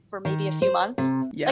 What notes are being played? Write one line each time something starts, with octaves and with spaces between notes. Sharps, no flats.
D#3
C5
C3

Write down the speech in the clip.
for maybe a few months? Yes.